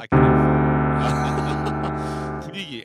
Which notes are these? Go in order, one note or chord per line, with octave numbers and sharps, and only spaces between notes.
D2 C3 D#4